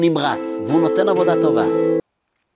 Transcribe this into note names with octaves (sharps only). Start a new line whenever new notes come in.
A3 C4 E4 A4
A3 C4 E4 A4
E3 A3 C4 E4
E3 A3 C4 E4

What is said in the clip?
נמרץ, והוא נותן עבודה טובה.